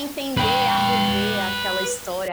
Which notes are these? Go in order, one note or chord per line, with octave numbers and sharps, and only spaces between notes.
B4 G5